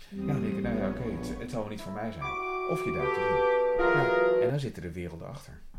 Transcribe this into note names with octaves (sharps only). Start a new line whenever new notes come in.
E2 G3 C4 D#6
A#1 B3 C#5
E4
F#4 G4 B5 D6
B3 G4 A4
E3 F#3 F4 G#4 A#4 E5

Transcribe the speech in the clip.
En denken, nou ja, oké, het, het zal wel niet voor mij zijn. Of je duikt erin. Ja. En dan zitten er werelden achter.